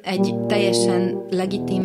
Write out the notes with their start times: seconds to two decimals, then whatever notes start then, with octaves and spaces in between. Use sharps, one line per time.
0.16 A#2 G3
0.48 G3
0.78 G3
1.11 G3
1.42 E2 B2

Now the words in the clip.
egy teljesen legitim